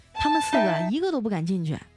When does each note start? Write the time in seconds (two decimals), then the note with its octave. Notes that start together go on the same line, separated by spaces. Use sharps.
0.16 A5
0.53 D#4 E5 G5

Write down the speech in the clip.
他们四个一个都不敢进去，